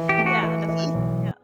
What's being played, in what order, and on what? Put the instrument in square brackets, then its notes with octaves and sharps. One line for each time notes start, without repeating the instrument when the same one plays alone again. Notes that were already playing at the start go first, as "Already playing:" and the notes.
Already playing: [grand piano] E3
[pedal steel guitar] G4
[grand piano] A3
[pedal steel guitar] F#4
[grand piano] E3
E3
B1